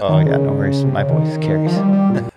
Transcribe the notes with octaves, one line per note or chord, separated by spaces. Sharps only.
D#3
C#3
C3
C#3
D#3
F3
G3
G3
A#2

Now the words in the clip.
Oh yeah, no worries. My voice carries.